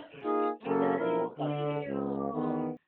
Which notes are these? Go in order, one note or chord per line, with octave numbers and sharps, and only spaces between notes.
A#3 D#4 F4 G#4
F#2 C#3 F#3 A#3 A4
B1 F3 E4 A#4
D3
C#2
E2 D#3 B3